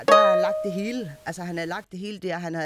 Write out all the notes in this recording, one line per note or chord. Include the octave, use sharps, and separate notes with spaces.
C#5 D#5